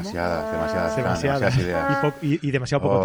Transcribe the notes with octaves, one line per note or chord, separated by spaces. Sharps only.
A3
C#4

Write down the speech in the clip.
Demasiadas, demasiadas, Demasiadas. demasiadas ideas. Y, po- y- y demasiado poco Oh.